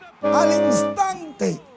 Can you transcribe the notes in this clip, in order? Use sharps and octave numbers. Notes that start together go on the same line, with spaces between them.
G#2 C#4 D5